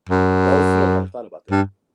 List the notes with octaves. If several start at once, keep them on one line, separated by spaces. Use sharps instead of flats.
F#2
G2